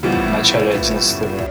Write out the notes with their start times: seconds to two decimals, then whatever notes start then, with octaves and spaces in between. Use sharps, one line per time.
0.03 A2 E3 F3 G3 B3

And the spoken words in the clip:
в начале 11